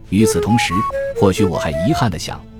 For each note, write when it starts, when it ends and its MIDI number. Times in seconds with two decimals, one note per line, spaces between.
0.20 0.32 69
0.34 0.45 68
0.48 0.65 80
0.70 0.90 85
0.92 1.11 73
1.15 1.31 70
1.37 1.47 69
1.53 1.71 76
1.72 1.87 76
1.89 2.01 77